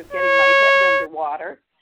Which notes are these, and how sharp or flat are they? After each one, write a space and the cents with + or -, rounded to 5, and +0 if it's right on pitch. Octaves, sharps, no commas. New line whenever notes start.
C#5 -15